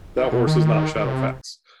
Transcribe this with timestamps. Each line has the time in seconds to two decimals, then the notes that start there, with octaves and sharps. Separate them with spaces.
0.17 D#3
0.32 B2
0.47 D#3
0.96 D#3
1.05 C3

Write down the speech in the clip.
That horse is not Shadowfax."